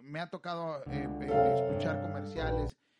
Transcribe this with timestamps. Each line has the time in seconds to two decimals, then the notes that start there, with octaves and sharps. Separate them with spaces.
0.86 C#2 D3
1.28 F#2 C3 A4 F5
1.69 G2
2.36 A#1 G2 F#4 B4